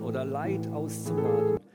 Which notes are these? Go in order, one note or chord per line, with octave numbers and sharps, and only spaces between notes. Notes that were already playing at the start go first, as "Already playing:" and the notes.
Already playing: A2 E3 A4
A2 E3
A2 E3 G#4
A4
G#4
A4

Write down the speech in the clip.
oder Leid auszumalen.